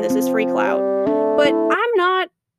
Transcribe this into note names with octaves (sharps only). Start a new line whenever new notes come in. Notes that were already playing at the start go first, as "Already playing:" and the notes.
Already playing: F3
C4
G3
A3 D4
E4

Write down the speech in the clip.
This is free clout. But i'm not